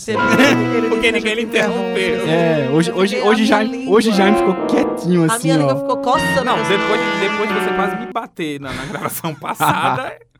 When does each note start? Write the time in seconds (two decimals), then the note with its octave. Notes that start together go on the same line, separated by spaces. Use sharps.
0.15 B3 E4 C5 B5 F6
1.47 A#3
3.30 C4
4.14 C#3 F#3 C4 F4
4.57 F2 B2 E3 A3 A#3 D#4
5.44 C#4
6.14 F2 D#3 A#5
6.50 E3 A3 D4 E4
7.01 G#3
7.50 F#3 G3 D#4 F#4